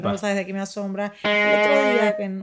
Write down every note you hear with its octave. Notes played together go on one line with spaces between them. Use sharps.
G#3 D#5